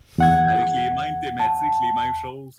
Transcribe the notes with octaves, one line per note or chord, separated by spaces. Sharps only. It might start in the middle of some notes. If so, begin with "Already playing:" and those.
E2 F#5 G#6
A5